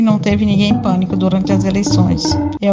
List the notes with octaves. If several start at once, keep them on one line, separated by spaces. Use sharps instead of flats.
C#3 E3
F#2
C#3 E3
G#2 B3
E3
G#2 D4
E3
D4
A2 D#4
E3
D4
A2 D#4
E3
D#4
F#2 D4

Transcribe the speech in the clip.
não teve ninguém em pânico durante as eleições. É